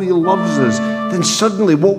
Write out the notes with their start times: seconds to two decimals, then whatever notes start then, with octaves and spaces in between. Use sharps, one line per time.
0.25 A3 D5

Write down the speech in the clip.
he loves us, then suddenly what